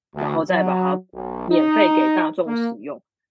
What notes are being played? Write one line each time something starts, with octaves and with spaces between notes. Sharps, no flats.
D2
F#3
B1
D#4
A#3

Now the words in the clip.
然后再把它免费给大众使用，